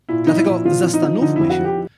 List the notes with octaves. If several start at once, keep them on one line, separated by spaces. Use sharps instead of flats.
A#2 E4
F3 D#4
E4
A#2
F3 F4
F3
D#4
F3
D3 D#4
F2 E4
F#4
F3 G4